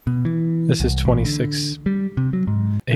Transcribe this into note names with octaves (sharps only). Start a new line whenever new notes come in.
B2
E3
C2
A1
D3
G3
C3
F#3
G#2